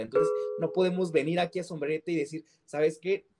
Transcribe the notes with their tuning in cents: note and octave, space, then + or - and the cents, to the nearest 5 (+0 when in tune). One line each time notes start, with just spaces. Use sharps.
G#4 +20 B4 +20